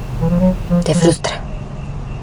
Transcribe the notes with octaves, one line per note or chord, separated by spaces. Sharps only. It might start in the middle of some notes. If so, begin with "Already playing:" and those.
E3
F3
F#3
F3
F3
E3